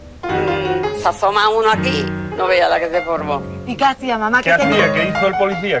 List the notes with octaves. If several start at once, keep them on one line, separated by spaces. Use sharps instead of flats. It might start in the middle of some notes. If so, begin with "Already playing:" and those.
F4
F2 D#3 F#4
F4
F#4
G#4
F#2 D#3
G#4
A#4
B4
D#5
F5
F#2 C#3
G#2 D#3 F5
D#5
C#5
D#5
F5
F#5
F5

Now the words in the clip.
mm, se asoma uno aquí, no vea la que se formó. ¿Y qué hacía mamá? ¿Qué ¿Qué tenía? hacía? ¿Qué hizo el policía?